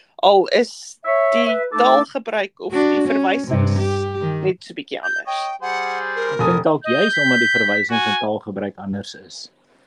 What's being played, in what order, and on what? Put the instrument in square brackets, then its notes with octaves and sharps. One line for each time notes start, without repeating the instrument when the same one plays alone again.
[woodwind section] C#5 E5
B4 E5
A3 D#4 A4 D6
[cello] D4 F#4
C#4
G2 C3
G4
D#3
[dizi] G6
[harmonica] C#5 D#5 [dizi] G5
[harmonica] G3 G#4 C5 [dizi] F#5
[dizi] A#4
[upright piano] F1 D#6 [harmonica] E3 G#5 A5
[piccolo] D#5 [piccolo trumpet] G6
[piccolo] B6
[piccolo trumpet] F#4 [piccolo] G#5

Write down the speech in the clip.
Al is die taalgebruik of die verwysings net so bietjie anders. Ek dink dalk juis omdat die verwysings en taalgebruik anders is.